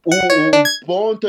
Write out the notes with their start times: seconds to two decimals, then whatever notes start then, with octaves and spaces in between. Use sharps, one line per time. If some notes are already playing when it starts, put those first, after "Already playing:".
0.12 F#5
0.30 C#5
0.53 D4
0.65 G#6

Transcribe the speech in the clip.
o, o ponto